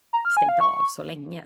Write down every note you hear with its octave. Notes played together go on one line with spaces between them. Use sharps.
A#5
F6
G#5
F5
C#6